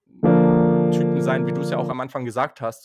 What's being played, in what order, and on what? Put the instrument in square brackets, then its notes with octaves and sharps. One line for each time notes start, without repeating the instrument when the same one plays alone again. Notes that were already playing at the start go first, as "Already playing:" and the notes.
[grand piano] D3 F3 A#3 D4